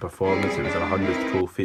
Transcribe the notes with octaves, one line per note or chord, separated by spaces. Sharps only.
E2 G3 C4 E4 G#4
G#3 D4 G4
C4 D#4 E4 A#4 B4 D#5